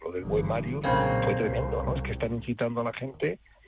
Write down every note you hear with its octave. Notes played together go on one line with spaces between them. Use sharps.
G1 E3
B1 A#2 C#3 A#3 C4
C2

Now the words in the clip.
Lo del buen Marius fue tremendo, ¿no? Es que están incitando a la gente